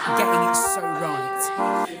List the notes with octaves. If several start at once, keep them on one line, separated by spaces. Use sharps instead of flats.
A#3 F4 A#4
A#4
A#4
G4
G4
G3 A#3 D4 F4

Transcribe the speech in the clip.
getting it so right.